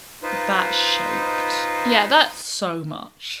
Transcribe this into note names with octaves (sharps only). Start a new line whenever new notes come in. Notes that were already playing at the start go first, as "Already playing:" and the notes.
D#4 F4 B4 C5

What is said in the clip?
That shaped Yeah, that's so much.